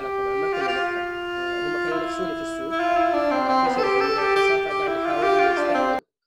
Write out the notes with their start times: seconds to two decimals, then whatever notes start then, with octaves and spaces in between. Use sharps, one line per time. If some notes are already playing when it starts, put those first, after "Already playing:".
Already playing: G4
0.53 F4
0.62 G4
0.68 F4
1.92 E4
2.71 E4
2.80 F4
2.97 E4
3.14 D4
3.31 C4
3.48 C4
3.66 B3
3.78 A4
3.83 G4
4.00 A4
4.18 G4
4.36 G4
4.70 G4
4.88 E4
5.06 F4
5.23 G4
5.40 F4
5.58 D4
5.74 C4